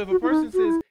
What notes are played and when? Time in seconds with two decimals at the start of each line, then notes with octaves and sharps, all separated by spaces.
0.11 F#4
0.23 E4
0.29 D#4
0.54 F#4
0.65 E4